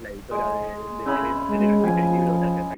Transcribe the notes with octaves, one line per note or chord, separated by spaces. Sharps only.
G#3
C#3 E4 B5
G#3
F3 G#5